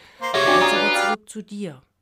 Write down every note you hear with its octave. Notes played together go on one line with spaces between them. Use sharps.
A#3 C5 C6
C3 F3 G4 G#4 C#5 E5
D#2 C#4 D4 F#4 D5
F4 G#5 A#5 D#6
B4
G4 D5 F5